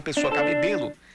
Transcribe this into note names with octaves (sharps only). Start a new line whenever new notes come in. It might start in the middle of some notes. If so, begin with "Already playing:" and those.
D4
C5
A4
D4